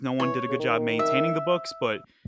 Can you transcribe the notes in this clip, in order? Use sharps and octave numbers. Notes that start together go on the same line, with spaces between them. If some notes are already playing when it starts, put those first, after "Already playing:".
E3 C#5
C#3
D#3
E5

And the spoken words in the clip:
No one did a good job maintaining the books. But